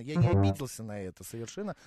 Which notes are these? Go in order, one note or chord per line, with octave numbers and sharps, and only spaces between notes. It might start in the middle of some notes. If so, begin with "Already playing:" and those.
F3
A#2
F3
G2